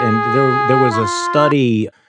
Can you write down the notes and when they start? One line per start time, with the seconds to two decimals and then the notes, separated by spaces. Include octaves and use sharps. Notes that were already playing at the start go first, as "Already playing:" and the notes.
Already playing: G#4 G#5
0.34 G#5
0.91 E4 C#6
1.02 F4 C6